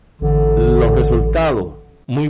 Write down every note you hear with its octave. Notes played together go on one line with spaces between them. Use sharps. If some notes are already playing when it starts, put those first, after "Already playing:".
A1 D3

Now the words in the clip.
Los resultados muy